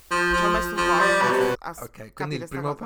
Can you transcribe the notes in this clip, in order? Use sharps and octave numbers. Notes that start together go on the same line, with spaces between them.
F3
F3
F3
G3
B2
C3
B2